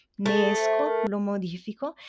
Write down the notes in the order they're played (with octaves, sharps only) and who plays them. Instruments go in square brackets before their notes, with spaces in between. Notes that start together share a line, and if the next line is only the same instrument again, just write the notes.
[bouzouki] A3 [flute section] G#4
[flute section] C5 E5
A#4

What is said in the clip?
ne esco, lo modifico.